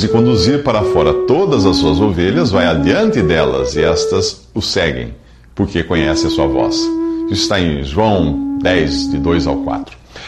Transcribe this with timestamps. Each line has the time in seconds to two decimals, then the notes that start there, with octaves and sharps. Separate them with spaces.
0.07 A4
0.80 F#4
1.54 C#4
2.28 B3
2.52 B3
2.76 C#4
3.00 A4
3.19 F#4
3.38 A4
3.55 B4
3.75 A4
5.94 E4
8.13 C#4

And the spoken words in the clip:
de conduzir para fora todas as suas ovelhas, vai adiante delas e estas o seguem, porque conhecem a sua voz. Isso está em João 10, de 2 ao 4.